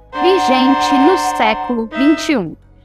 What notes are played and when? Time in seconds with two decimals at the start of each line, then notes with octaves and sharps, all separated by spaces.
0.13 D4 C5 F#5 A#5
1.92 D#4 E5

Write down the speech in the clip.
vigente no século XXI?